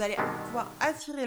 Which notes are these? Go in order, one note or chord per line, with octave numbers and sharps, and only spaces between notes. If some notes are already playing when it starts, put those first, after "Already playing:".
G2 B2 D#3 G#3 B3 C4